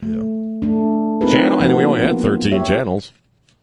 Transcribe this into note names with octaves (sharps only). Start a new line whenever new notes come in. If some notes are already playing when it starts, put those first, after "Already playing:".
A3
A3 D4
C4 D#4 F4 G#4 A#4 B4
F3 A#3 F#4
A#3 B3 F4
G4 C#5 E5